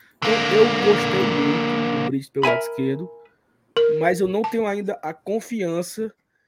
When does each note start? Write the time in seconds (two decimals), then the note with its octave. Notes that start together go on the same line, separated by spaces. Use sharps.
0.22 D3 A#3
2.43 A#4 E5 G#5 B5
3.77 A#4
4.44 A5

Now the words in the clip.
Então eu gostei muito do Brice pelo lado esquerdo mas eu não tenho ainda a confiança